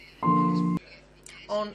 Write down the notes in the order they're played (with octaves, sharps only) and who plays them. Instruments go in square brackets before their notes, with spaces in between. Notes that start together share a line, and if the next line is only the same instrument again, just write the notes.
[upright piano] D3 F3 A#3 C6